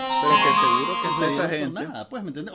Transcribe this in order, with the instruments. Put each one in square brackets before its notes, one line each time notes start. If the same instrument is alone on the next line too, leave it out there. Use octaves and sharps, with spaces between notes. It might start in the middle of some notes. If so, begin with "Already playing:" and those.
Already playing: [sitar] C4
[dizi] A#5
C6
[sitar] G#3
[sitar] A#3 [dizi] C#6
[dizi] D#6
C6
C#6
C6
A#5
D#5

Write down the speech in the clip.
Pero te aseguro que hasta sucedieron por nada, pues, ¿me entiendes?